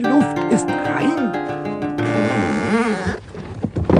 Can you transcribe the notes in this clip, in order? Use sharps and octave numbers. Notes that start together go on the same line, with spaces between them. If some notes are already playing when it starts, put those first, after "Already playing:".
D3 G4
D3
F3 F4
D3
C4 D#4
D3 D#4
C4 D#4
C4 F4
D3 G#4
D3
G#3
D3
A#2 D4
G#3
C4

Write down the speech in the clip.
Luft ist rein.